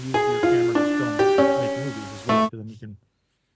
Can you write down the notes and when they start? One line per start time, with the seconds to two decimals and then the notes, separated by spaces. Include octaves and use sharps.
0.14 G#4
0.43 F4
0.75 D4
1.19 G4
1.38 C#4
2.29 A3